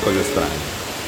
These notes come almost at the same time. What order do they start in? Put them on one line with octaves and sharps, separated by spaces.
A4 C5 D4 C#5 G#4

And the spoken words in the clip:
cose strane